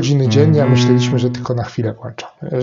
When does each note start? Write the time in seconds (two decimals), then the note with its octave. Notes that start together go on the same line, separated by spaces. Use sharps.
0.24 A2
0.58 B2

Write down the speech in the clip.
godziny dziennie, a myśleliśmy, że tylko na chwilę włączamy.